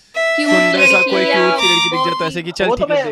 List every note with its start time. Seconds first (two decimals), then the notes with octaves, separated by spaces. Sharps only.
0.15 E5
0.46 D4 E5
0.77 C5 D#7
1.10 E4 B4
1.60 A#5 D6
1.94 C6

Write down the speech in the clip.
सुंदर सा कोई क्यूट सी लड़की दिख जाए तो ऐसे कि चल तो ठीक है